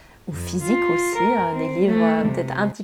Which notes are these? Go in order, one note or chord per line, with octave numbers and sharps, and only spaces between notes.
F2
F4
A#4
C4
A3
C3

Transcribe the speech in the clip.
ou physique aussi, des livres peut-être un petit